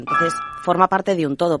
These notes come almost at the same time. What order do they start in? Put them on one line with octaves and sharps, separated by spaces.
D6 E6 G#6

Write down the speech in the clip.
Entonces, forma parte de un todo.